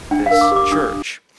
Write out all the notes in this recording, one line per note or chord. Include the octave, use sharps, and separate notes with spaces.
D4 G5
F5
A#4
D6
G4 D6
D4 D#6